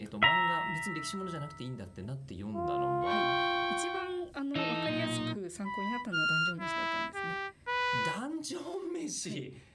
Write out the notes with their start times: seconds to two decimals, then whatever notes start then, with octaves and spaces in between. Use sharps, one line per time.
0.23 E5 A#5
2.55 F4
3.04 G5 C#6
4.56 E3 D#4 A4
4.86 B1 A#2
5.66 B5
6.14 F6
6.60 E4
7.15 G4
7.68 B4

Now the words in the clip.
えっと漫画別に歴史ものじゃなくていいんだってなって読んだのは、はい、一番あの分かりやすく参考になったのはダンジョン飯だったんですね。ダンジョン飯、